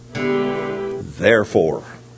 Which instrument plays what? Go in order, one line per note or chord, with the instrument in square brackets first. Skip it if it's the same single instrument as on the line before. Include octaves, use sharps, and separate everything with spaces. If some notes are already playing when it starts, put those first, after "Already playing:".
[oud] D3 [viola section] G#3 B3 E4 G4 B4